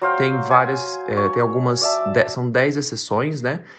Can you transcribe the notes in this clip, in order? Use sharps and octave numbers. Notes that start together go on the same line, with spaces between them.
F#3 C5 F5 G5
G#5
C#5
D5 E5 A5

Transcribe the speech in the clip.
Tem várias, é, tem algumas, são 10 exceções, né?